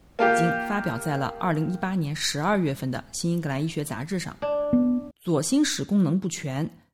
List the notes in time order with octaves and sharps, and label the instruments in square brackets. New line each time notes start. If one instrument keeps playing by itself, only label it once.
[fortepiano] A#3 F4 G4
[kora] D4
[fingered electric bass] B3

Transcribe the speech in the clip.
已经发表在了二零一八年十二月份的《新英格兰医学杂志》上。左心室功能不全。